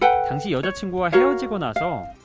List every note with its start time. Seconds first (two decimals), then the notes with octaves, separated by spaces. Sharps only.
0.01 A4 B4 F#5 G5
0.63 C#5
1.12 F#4 A#4 C#5 F5
1.76 F5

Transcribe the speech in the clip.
당시 여자친구와 헤어지고 나서